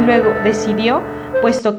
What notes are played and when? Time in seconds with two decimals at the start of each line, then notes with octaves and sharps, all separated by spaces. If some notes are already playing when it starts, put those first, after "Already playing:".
Already playing: E1 D2 D3
0.13 B4
0.22 A4
1.34 C5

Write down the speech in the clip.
luego decidió, puesto